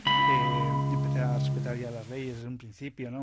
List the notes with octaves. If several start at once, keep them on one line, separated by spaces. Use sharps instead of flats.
C#2 B5